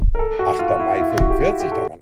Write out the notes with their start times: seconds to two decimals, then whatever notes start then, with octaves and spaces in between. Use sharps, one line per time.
0.15 A#4
0.19 A4
0.39 F#4
0.59 F4
0.80 E4
1.00 E4
1.10 F4
1.20 F#4
1.30 G4
1.40 F#4
1.60 G4
1.72 A4